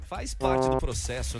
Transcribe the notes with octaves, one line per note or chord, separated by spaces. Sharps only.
C3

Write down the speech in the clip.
Faz parte do processo,